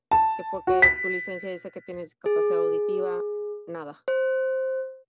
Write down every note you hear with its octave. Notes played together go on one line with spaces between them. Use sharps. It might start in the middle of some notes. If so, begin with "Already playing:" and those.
A5
F#4
B6
G#4
C5